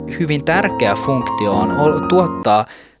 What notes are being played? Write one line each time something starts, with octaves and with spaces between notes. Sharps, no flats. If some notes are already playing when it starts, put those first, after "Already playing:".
Already playing: D#2 D#3 A#3 C#4
A2 A3 C4 A#5
A#5
C6
C#6
A#5
C6
F#2 F3 A#3 C#4 A#5
F6
D#6
D#6
C6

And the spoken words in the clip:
hyvin tärkeä funktio on tuottaa